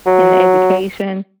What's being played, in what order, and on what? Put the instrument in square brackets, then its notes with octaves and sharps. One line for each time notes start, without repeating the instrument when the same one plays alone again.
[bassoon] F#3